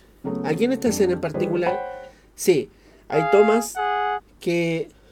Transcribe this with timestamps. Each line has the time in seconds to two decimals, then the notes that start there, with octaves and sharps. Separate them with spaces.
0.24 C#3 F#3 A3 B3
0.85 F2 G3 D4
1.34 D#3 G3 F4 G#4 B4 C5
1.66 C5 C#5 F#5 G5 B5
3.12 G#4 F5
3.76 G#4 F#5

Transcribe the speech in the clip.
Aquí en esta escena en particular, sí, hay tomas que